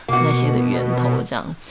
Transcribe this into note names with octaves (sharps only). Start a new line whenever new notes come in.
B2 A#3 F#4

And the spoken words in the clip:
那些的源头这样。